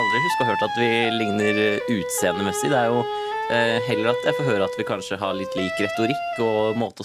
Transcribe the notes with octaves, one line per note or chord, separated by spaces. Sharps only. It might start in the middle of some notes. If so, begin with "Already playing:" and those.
Already playing: B5
A5
G#5
F5
D5
B4
G#4
G#4
A4
B4
C5
E5
F5
E5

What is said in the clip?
aldri huske å ha hørt at vi ligner utseendemessig. Det er jo Eh, heller at jeg får høre at vi kanskje har litt lik retorikk og måte